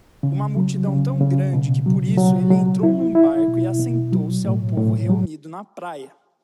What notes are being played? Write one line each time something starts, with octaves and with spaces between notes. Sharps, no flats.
C#3
F#3
C#3
C#3
B2
F#3
F#3
F#3
E4
E4
B2
B2
F#3
A2
A2
F#3